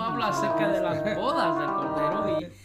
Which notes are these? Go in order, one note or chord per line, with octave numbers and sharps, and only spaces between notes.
F#4
F4
E4
D#3 D#4
E4
F4
F#4
G3 G4
D#3 D#4
D3 D4
D#3 D#4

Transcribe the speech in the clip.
habla acerca de las bodas del Cordero y,